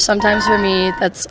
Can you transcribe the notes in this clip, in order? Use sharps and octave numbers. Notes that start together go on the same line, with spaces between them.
A#5
A6
F#6
C6
A#5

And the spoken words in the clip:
sometimes for me, that's